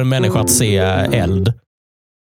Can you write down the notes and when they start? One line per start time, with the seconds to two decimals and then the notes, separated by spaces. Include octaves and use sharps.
0.19 F#3
0.34 F2
0.49 B2
0.67 G3
0.81 A#4
0.95 C3
1.07 C#2
1.27 G4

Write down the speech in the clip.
en människa att se eld.